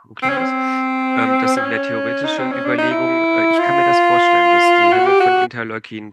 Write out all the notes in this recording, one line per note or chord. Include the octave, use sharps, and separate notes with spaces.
C4
C#4
C4
C#4
D#4
C4
C#4
D4
D#4
E4
F4
F#4
G4
F#4